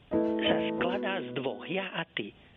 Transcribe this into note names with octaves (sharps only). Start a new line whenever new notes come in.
A3 E4 B4 D#5
A3 E4 B4 D#5
B3 F#4 B4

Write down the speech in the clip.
sa skladá z dvoch, ja a ty.